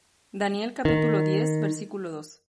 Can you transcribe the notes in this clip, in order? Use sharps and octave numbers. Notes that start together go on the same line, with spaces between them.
D#3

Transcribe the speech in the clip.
Daniel capítulo 10, versículo 2.